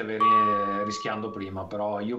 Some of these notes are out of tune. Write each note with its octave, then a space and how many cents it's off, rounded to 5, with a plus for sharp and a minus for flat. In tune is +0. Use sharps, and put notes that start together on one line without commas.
C#6 +45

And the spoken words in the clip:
avere rischiando prima, però io